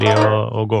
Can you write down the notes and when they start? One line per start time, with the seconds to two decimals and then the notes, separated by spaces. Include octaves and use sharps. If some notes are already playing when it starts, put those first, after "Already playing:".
0.01 E3
0.06 A3
0.11 F#3
0.16 D#4
0.21 C3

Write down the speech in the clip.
vri å, å, gå